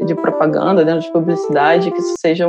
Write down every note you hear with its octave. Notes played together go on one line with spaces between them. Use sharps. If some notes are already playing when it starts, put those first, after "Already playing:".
G3
E4
D4
C4
E4
G4
A4
G4
G4
F4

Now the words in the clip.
de, propaganda, dentro de publicidade, que isso seja